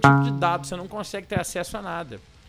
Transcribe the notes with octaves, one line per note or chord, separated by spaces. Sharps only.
C#3